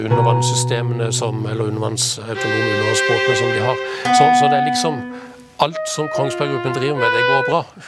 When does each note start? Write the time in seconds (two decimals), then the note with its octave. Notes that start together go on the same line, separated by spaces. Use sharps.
0.10 B2 B4 G#5 A#5
2.36 G4 C5
4.05 B3
5.74 D#5
6.16 F4
6.98 B4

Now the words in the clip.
undervannssystemene som, eller undervanns, autonome undervannsbåtene som de har. Så, så, det er liksom Alt som Kongsberg Gruppen driver med, det går bra.